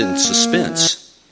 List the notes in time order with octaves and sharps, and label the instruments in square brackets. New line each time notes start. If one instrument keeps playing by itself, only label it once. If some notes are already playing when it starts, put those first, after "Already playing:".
Already playing: [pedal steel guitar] C#4
A#3
E3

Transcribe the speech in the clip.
in suspense?